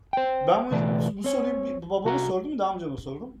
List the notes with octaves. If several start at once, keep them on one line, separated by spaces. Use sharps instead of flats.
C5 G5
C#2 B2 E3 A3 B4 D5
C4 C#5
C2 F#4 A#5